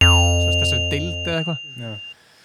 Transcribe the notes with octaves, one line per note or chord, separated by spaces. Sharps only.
F2 F7